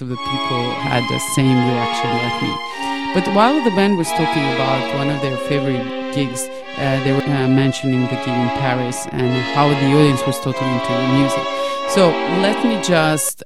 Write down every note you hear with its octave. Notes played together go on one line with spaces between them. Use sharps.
C#4 E4 G#4 C#6
C6
A#3 F4 G#4 C6
C#6
C6
C#4 G4 A#5
A#5
A#3 E4 G#4 G#5
C#5
C4 G4
C5
C4 G4 C#5
E5
C#4 E4 G#4
A#3 C#4 F4 G#4 E5
C#5
C#4 E4 G4 C5
C#5
A#3 C#4 E4 G4
C#5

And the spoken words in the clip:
of the people had the same reaction like me. But while the band was talking about one of their favorite gigs, uh, they were uh, mentioning the gig in Paris and how the audience was totally into the music. So let me just